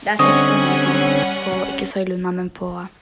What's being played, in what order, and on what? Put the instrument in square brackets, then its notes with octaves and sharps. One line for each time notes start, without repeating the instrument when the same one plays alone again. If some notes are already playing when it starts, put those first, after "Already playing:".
[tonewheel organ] D3 C4 G#5 [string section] G3 C#4 F#5 [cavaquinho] C#5 D#5